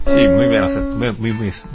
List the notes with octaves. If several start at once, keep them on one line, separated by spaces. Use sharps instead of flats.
C#4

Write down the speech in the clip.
Sí, muy buenos, muy, muy, muy,